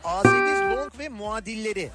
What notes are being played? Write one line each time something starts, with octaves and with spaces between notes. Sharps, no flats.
G4